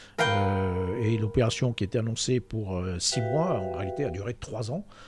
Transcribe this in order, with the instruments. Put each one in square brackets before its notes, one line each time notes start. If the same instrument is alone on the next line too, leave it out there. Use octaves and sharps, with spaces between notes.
[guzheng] A#4 B4 F5 G5
[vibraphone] F#4 G4 B4 E5 F5 G5